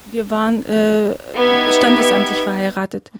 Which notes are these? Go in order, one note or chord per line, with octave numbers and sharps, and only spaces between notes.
B3 D#4 G4 E5 G#6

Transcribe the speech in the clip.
Wir waren äh, standesamtlich verheiratet.